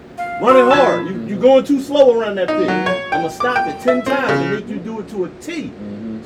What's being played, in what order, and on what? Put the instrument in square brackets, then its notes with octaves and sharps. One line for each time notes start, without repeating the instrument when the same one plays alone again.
[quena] F5
[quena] F#4 [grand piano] C6 E6
[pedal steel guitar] F3 B4 A5 [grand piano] E6 G#6
[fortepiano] D#4
F#3
C#5
G5
D6
G5
E5
C4
C#3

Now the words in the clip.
Run it hard. You you going too slow around that pitch. Mhm. I'm gonna stop it ten times and make you do it to a T, Mm-hmm.